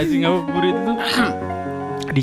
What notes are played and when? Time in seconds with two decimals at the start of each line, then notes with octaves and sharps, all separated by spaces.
0.24 C#4 A#5
0.48 C#4
0.55 G#5
0.71 A#3
0.87 G#5
0.95 A#3
1.18 F#2 F#5
1.41 F#2
1.49 F5
1.65 C#3
1.80 F#5
1.88 C#3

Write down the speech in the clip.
si ngabuburit itu di